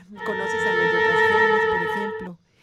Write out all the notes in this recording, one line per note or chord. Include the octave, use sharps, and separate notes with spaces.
A4 A#4